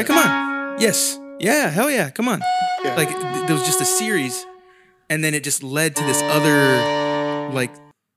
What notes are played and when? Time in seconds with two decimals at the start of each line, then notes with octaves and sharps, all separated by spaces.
0.11 C#4 G#5 A#5
2.42 F#5
2.82 F#4
5.97 D3 D5 A#5